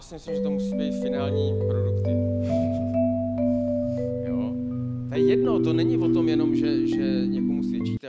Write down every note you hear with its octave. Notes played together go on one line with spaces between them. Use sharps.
G3 B4
B3 D5
B4
G2
A4
G2 B4
B3 D5
B3 E5
B3 E5
B3 D5
D5
B2
B4
B3
B2
B3 G4
E4
B2
E4
B3 E4
D4
B3
E4
G3
B3
A2